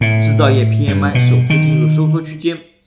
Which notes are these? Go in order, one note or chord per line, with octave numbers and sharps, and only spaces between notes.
A2
G2
B2
D#3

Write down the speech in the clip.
制造业 PMI 首次进入收缩区间。